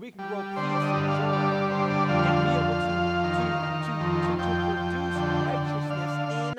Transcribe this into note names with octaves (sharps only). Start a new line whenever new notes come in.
G3
D3 C5
D5
D#5
G2
F5
G3 D5
D5
D3 C5
D5
F2 F5
F2
F2
D#3
D#3
F2
F2 G5
F2
D3
D3
D3 F5
D3